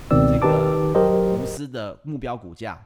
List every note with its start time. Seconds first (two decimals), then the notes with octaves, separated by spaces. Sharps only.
0.11 C#2 B2 D#3 C4 D5 E6
0.42 D#3 D#4 G4 B4 A5 D6
0.95 F#3 G4 A#4 C5 D#5